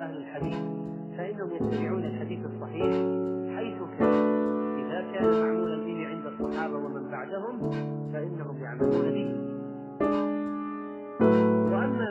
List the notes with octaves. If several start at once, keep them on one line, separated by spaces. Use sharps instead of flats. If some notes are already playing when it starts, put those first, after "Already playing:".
Already playing: C#4
C#3 E3 G#3
A2 G#3 B3 F#4
F#3 C#4 F#4 A4
A3 D4 F#4 B4
A3 E4 A4
A3 D4 F#4
D3 A3 E4
B2 G#3 C#4 G#4
G#3 D4 G#4
A2 F#3 A3 E4 B4